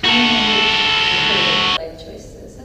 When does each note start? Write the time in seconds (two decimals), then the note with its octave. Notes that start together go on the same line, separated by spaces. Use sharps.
0.04 F#4 A4